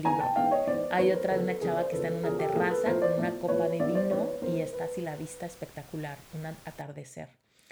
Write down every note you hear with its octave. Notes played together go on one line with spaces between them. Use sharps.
G#2 E3 G#5 A#5
G5 A5
G#2 E3 F5 G5
C#5 D#5
G#2 E3 C5 D5
G#2 E3 B4 C#5
A#4 C5
E2 C#3 F3 A4 B4
E2 C#3 F3 G#4 A#4
C5 D5
E2 C#3 F3 A4 B4
E2 C#3 F3 G#4 A#4
G4 A4
A2 F3 G#4 A#4
A4 B4
A2 F3 A#4 C5
C5 D5
A2 F3
A2 F3 B4 C#5
G#2 E3 D5 E5
C5 D5
G#2 E3 B4 C#5
G#2 E3 A#4 C5
B4